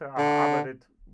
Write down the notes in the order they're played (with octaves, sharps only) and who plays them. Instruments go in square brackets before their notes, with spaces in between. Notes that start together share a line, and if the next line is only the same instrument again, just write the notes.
[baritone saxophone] D3